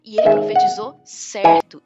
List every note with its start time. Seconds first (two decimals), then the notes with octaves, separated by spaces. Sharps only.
0.18 D#5
0.25 D#3 G#3 C#4 E5
0.55 F#5
1.44 E3 G#5